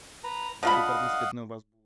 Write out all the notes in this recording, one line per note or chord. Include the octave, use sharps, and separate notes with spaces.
B4 A#5
D3 F4 D#5 F5 F#5 B5